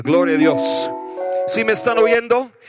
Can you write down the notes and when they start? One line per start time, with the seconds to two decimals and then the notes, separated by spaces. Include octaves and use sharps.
0.05 C#4
0.42 E4 B4 E5 A5
0.80 F#4
1.17 C#5 F#5
1.54 E4
1.91 B4 E5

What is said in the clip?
Gloria a Dios. Si me están oyendo?